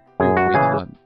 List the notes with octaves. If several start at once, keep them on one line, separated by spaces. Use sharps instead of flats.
F#2 G#4
F#4
C#3 E3 G#4